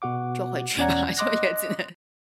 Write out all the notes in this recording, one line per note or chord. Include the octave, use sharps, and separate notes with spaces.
B2 F#4 F#5 D6
E2 C#4 D5 F#5 A#5 G#6
D#5 C6 D6 F#6 A#6